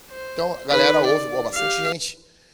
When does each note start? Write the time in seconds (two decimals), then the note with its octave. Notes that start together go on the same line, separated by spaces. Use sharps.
0.10 C5
0.70 D#3 B4
1.07 D5
1.54 G4 F5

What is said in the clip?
Então, a galera ouve, boa, bastante gente.